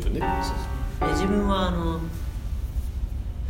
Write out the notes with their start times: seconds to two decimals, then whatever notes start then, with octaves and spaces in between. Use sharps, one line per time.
0.21 C#3 F#3 G4 A5 A#5
1.01 F3 D4 G#4 F#5 D6